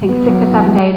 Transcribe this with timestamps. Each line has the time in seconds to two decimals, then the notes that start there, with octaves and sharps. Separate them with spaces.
0.09 B3
0.28 F#3
0.50 E3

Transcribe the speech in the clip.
think, six or seven days